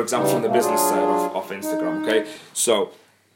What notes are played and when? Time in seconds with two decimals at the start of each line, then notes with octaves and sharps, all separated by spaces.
0.16 C#3 E3 G3 D#4
0.46 B2 A3 A#3
0.60 F#3 D4 F4 G#4
1.62 D#4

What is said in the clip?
example, from the business side of, of Instagram. Okay, so